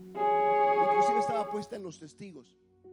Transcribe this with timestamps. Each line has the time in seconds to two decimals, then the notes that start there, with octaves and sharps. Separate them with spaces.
0.15 G#4 C#5